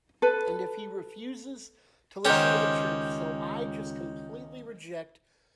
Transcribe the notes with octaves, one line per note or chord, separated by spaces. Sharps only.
A4 B4
C#2 D#3 C#4 G4 C5 F#5